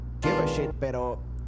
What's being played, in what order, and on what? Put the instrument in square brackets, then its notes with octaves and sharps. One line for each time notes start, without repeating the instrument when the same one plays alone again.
[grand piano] D#3 G#3 B3 [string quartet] D4 F4
[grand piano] D#3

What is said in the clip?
give a shit, pero